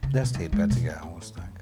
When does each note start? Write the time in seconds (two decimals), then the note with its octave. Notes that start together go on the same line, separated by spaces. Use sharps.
0.03 C#3
0.23 B2
0.35 D#3
0.52 G#3
0.70 B2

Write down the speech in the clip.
De ezt 7 percig elhozták.